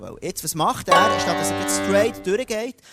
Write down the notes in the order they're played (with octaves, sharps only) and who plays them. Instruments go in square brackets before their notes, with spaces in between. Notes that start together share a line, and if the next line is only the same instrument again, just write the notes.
[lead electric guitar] D4 G4 [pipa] C#5 F#5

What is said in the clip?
wollen. Jetzt, was macht er? Statt dass er straight durchgeht,